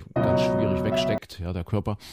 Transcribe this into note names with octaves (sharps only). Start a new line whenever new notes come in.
C#2 B2 F#3 D#5
E5